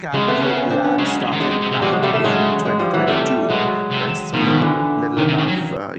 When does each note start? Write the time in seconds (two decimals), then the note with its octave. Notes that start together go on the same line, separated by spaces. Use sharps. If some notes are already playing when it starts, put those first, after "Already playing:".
0.14 C#3 F#3 G#3
0.27 C3 A3 B3
0.40 C#3 B3 C#4
0.57 B3 C#4
0.70 C4 D4
0.84 B3 C#4
0.98 C#3 F#3 G#3
1.33 D#3
1.40 D3 F#3 G#3
1.50 C3
1.61 C3
1.71 C3
1.82 B2 F3 G3
1.92 F#3 G#3
2.02 C3 G3 A3
2.13 G3 A3
2.24 C#3 F#3 G#3
2.65 F#3 G#3
2.79 F3 G3
2.93 E3 F#3
3.07 C3 G3 A3
3.50 B2 F#3 G#3
3.91 C3
4.33 B2 D#3 F3
4.47 D#3 F3
4.62 D3 E3
5.17 C3 D#3
5.28 C3
5.38 C#3
5.48 F#3